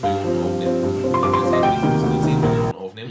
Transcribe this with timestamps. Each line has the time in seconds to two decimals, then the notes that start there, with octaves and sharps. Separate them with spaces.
0.03 G2 F5
0.24 F3 C4
0.44 G2
0.64 F3 C4
0.83 G2
1.04 F3 C4
1.14 C6
1.23 G2 D6
1.33 C6
1.43 F3 C4
1.53 D#5
1.63 D2 G5
1.82 C3 D#3 A#3
2.02 D2
2.23 C3 D#3 A#3
2.43 A#1 A#4